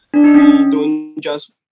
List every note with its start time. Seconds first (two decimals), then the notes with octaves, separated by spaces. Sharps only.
0.14 D4
0.24 D#4
0.34 C#4